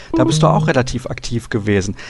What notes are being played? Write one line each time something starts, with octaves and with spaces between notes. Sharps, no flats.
E4
D#4
E4
D#3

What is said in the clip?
Da bist du auch relativ aktiv gewesen.